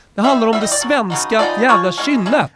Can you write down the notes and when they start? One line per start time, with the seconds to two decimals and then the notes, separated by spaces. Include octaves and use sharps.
0.24 E3 G3 C4 E5
0.53 E3 G3 C4 E5
0.62 D#5
0.72 D5
0.81 C#3 F#3
1.10 C#3 F#3 B3 D#4
1.39 F3 G#3 B3 D#4 D5
1.69 F3 G#3 C#5
1.98 E3 G#3 C#4
2.26 E3 G#3